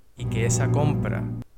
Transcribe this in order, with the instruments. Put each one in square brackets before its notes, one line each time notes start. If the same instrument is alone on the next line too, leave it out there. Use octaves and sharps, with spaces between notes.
[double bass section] A#1 G2 B2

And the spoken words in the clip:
y que esa compra